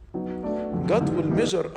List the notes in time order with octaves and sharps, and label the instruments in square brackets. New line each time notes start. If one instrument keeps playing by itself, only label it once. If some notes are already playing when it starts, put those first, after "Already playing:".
[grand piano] F#3 B3 D#4
A3 D4 F#4 B4 D5
F2 D3 F#3
G#2 E3 G3
E3 G3 A#3 D#4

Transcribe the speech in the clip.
God will measure